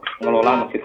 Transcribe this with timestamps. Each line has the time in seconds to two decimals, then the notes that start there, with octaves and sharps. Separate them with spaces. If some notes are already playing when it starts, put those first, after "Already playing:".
0.23 C#3
0.43 G3 C4 D#4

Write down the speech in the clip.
ngelola Masjid